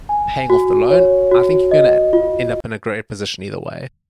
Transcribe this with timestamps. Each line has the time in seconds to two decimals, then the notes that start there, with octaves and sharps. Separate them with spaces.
0.09 G#5
0.50 F#4
0.90 C#5
1.31 F#4
1.71 D#5
2.13 F4